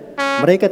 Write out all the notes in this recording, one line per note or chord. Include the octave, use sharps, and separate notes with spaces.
C#4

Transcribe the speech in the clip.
mereka